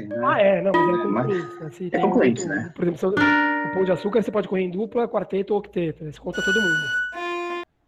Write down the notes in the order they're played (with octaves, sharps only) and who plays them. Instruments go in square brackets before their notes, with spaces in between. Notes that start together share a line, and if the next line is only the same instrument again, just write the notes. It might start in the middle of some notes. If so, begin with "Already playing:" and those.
[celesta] D5
[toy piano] F4 [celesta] D#6
[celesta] F5 F#5
[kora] D4 A#4
[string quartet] F#6
F4